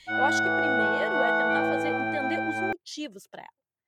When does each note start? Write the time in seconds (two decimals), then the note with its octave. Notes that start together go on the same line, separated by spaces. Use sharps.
0.07 A2 F#5
0.43 E3
0.78 A3
1.14 E3
1.49 A2 G5
1.84 A2
2.18 A2
2.54 A2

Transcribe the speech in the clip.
Eu acho que primeiro é tentar fazer entender os motivos para ela